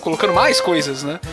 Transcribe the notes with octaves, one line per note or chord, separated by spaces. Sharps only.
C5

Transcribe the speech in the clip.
colocando mais coisas, né?